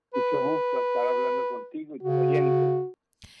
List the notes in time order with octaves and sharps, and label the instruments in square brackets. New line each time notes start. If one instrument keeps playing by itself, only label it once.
[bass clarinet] B4
[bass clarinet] C#3 [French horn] F#4